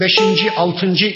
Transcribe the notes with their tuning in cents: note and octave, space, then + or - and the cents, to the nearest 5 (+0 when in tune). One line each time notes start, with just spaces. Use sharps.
A4 -10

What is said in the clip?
beşinci, altıncı,